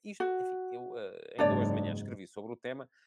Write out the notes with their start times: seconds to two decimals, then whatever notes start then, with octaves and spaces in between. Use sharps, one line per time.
0.20 F#4
1.39 F#1 G#2 D4 C#5 D5